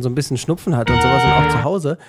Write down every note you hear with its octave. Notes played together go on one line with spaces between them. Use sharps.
E2 E3 A#4 F#5
D#2 D3